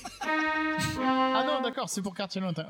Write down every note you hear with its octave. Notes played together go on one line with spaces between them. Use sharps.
D#4
C4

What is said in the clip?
Ah non, d'accord, c'est pour quartier lointain.